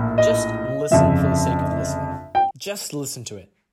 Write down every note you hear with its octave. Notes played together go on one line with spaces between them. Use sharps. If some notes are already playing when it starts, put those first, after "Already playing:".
Already playing: A#1 A2 A#3
D#5
G1 F2 C#3 F3 E5
G5